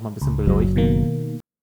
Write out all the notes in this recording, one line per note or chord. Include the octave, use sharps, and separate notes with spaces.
C#2
F#1 F#3
B2 D#3 A#3